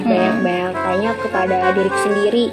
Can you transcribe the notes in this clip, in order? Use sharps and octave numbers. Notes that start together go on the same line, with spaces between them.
D#4 C#5
E4 C5
C#5
C5
C5
F4 C#5
B4
F#4 C5
B4
G4 C5
C#5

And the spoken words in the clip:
Hmm. banyak-banyak tanya kepada diriku sendiri